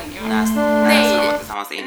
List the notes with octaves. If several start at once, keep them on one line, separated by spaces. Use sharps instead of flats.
A3 C6
D4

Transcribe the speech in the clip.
länge. Nej, när så de var tillsammans innan?